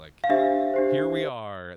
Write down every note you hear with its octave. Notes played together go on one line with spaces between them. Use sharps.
F5
D4 G4 C5 E5
D4 G4 C5